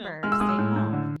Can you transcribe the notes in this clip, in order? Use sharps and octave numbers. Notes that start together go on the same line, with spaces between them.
G#3 F6
E6
G#3 D#6
E6
A2
A2
D3